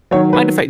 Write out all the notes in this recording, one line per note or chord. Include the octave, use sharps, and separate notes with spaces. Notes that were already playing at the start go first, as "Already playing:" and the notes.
D#3 F#3 C#5
B4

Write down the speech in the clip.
it might affect